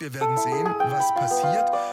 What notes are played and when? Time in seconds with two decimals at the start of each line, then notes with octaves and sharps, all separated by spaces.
0.21 A4
0.37 E4
0.52 G#4
0.65 G#4
0.80 G5
1.00 B5
1.16 F4
1.31 B3
1.43 F4
1.56 F4
1.73 D5